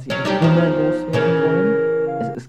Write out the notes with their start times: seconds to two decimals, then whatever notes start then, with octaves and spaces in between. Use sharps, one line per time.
0.10 F#3 C#4
0.25 G3 D4 D#4 G4
0.42 E2 F3
1.13 C#3 E3 C#4 A#4
2.07 F5